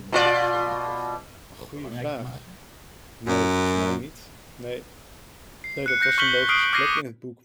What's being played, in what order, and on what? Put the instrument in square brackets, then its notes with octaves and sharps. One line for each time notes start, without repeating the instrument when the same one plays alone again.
[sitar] B2 F4 D5
[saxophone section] F#2
[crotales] C7
F#6 C#7
F#6 G6 A#6 C#7
C#6 F6 G6 B6 F#7 G7
D#6 F6 C7 D7
D6 F6 G#6 A#6 C7 D#7